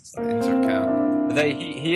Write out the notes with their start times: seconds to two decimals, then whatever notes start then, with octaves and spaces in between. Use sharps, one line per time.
0.17 A#3
0.41 C4
0.64 E4
0.81 E4
0.87 D4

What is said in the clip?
so. into account? But they, he, he